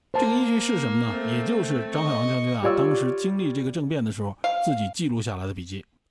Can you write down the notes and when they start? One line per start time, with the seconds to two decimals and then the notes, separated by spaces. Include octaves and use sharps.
0.14 A#3 C5 A5
1.10 A3 C4
1.93 D#5 C#6
2.63 G3 F4 C#5 D5 E6
4.44 F5